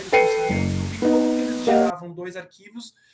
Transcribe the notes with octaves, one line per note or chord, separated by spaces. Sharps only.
A4 B4 G5 C7 C#7 D#7
F#1
B3 D#4
A#3 G4 D#5 F5 F#5